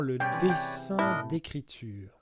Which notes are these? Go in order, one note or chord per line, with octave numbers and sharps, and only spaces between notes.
G3 C#4 G#4 B4 C#5 D5 G5
C3 E3 E4
G5
A2 D4 E4 A#4 D#5 A5